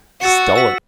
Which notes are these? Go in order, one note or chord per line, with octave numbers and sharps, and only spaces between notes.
F#4 E6 A6 C#7
E6 B6 F#7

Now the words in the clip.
stole it.